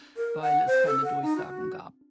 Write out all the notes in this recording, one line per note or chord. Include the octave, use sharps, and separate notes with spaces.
A#4
F#5
C5
A4
F#5
D#4
F#4